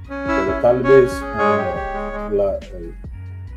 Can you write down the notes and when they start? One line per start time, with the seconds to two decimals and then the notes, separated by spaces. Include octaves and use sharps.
0.10 C#4
0.28 E4 E5
0.46 C#4
0.65 C#4
0.83 C#4 C#5
1.02 C#4
1.21 G#4
1.39 G#3 C#5
1.58 G4
1.76 G4
1.94 G#3
2.13 G#3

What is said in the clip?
Pero tal vez la, el,